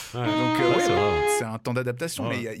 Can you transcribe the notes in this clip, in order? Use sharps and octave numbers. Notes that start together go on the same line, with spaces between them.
D#4
F4
G#4